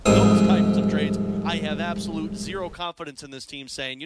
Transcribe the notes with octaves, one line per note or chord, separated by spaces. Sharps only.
C2 F2 G#2 C5 D#6